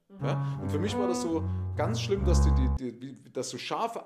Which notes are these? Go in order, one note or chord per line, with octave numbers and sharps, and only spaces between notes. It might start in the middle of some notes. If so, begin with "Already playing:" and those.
C#3
G2
B3
F#2
A#2
C#2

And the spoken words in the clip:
Mhm. Ja? Und für mich war das so ganz schlimm, dass, die, die, die, dass so Schafe